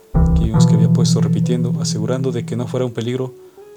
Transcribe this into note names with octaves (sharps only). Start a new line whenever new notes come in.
D1 C2 C3 E3
B2 E3 F3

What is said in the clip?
que vimos que había puesto repitiendo, asegurando de que no fuera un peligro